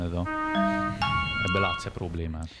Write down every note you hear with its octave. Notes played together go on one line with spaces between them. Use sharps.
D#4
G3
G#5 C#6 F6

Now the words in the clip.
ez a, ebbe látsz-e problémát?